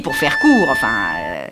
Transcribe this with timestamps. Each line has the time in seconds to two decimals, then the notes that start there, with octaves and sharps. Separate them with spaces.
0.09 A5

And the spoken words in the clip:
pour faire court. Enfin,